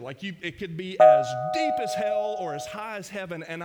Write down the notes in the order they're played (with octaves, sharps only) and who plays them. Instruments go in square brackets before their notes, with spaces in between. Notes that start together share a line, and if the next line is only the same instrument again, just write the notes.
[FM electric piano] D#5 F#5